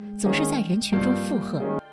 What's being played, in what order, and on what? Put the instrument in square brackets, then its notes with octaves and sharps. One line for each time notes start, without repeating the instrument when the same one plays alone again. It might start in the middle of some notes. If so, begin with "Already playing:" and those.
Already playing: [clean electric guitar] G#3
[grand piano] D#3 A#3 C#4 G#4
[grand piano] G2 F3 C4 [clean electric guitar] G3 A#3
[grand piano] D#3 G#3 C#4 G#4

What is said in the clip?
总是在人群中附和，